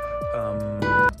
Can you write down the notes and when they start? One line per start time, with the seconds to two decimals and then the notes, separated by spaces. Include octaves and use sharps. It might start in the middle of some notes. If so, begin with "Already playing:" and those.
Already playing: D5
0.82 B4